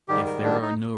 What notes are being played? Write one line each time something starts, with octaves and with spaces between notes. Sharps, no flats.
G#2 D#3 G3 G4
A#4
D4
D#4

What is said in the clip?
If there are no